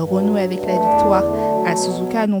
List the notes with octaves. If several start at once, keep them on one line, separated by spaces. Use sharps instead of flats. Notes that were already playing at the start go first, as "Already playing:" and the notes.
Already playing: G2
F#3
G2
A3
E2 D4
D3
A3
F#3
B2
F#3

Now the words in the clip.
renoué avec la victoire à Suzuka, non